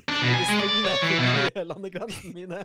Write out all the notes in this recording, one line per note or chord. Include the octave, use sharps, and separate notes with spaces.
D4
B2
G#5
G#3
D5
C#5
E3
B2
C#3